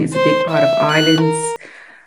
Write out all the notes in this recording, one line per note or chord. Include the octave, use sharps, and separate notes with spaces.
C5
E5
F#6
A#4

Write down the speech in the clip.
It's a big part of islands